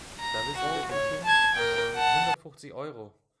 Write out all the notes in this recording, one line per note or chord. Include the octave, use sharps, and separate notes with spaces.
A#5
F#4
C#5
A5 G#6
A#4 G5
F#5 A5